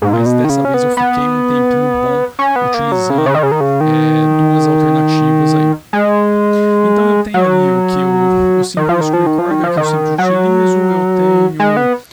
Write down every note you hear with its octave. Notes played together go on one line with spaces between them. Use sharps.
G#2
A#2
B2
D#3
C#3
C#4
B3
B3
C#4
B3
A#3
F#3
C#3
D#3
C#3
D#3
C#3
D#3
C#3
D#3
G#3
F#3
D#3
F3
D#3
F3
D#3
F3
D#3
F3
D#3
F#3
G#3
B3